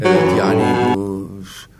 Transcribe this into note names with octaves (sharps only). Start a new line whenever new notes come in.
F#3
E3
F#2
G2
A2
B2
B2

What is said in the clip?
Evet yani bu